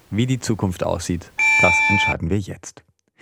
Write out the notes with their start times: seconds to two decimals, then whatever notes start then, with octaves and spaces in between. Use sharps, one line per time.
1.39 A5 D7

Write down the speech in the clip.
Wie die Zukunft aussieht, das entscheiden wir jetzt.